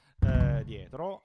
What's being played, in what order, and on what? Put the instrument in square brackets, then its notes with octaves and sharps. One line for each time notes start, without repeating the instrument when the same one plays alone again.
[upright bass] A2
C#3
B2
C#3